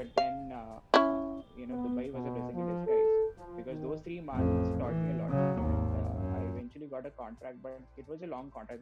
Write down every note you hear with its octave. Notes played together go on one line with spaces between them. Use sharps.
F5
C#4 E4
B3
B2
F3
A4
F3
D#3
A1 F2
E3
C#3 F#3
G#1 D#2
F#2